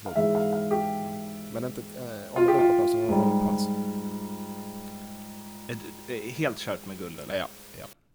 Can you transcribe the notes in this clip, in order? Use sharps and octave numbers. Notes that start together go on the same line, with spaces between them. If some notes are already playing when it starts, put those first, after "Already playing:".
F5
G#2 E3 G#3 E5
F5
F5
G4
F4
G4
F4
G#2 G3